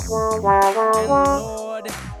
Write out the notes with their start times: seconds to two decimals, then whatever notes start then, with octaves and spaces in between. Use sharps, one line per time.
0.10 A3
0.43 G3
0.74 A3
1.07 C#4